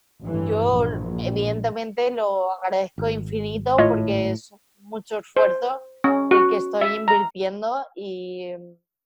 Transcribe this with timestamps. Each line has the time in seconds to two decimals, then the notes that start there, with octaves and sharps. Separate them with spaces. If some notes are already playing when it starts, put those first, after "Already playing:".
0.23 A1 G2 E3
0.70 A#1
2.98 G#1
3.78 A2 F4 C#5 D#5
5.37 C5
6.04 C#4
6.31 F#4
6.81 E5
7.08 A#5